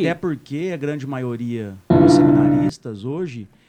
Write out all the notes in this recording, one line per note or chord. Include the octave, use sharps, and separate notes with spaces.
B1 G2 C#3 D4 E4 F4